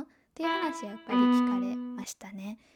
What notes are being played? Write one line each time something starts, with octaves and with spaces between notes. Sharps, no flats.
E4
B3